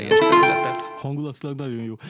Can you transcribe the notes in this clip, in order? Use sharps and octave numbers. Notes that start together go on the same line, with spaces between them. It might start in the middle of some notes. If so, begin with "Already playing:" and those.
A4
E4
F4
G5